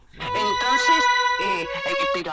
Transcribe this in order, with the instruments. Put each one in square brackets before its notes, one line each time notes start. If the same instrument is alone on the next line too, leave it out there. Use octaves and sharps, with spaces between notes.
[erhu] B4 [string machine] B6
[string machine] C#5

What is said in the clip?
Entonces, eh, eh, pero